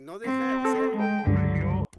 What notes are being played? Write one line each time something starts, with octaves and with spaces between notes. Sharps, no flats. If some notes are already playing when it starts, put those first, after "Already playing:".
C4
A4
G#3 G5
C#2 G2 D3 F#3